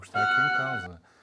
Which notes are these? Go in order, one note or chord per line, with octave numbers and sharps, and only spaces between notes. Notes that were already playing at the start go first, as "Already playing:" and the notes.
F#5 F6